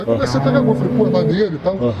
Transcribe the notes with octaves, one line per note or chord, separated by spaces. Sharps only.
B2
C#3
D3 B3
C#3
A3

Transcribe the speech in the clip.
Aí comecei a pegar gol, falei, pô, é maneiro e tal.